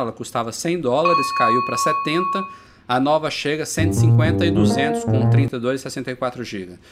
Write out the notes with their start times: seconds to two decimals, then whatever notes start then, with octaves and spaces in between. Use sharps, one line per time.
1.05 C#6
3.79 G2
3.96 A#2
4.24 G2
4.56 G#2
4.70 A#3
5.07 A2
5.21 A#2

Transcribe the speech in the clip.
Ela custava 100 dólares, caiu para 70. A nova chega a 150 e 200 com 32 e 64 GB.